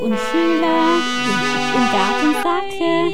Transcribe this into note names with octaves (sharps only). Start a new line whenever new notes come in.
A3
B3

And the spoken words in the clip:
und Schüler im Gartensache.